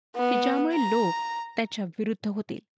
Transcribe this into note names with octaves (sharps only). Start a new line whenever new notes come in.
B3
A#5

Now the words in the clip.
की ज्यामुळे लोक त्याच्या विरुद्ध होतील.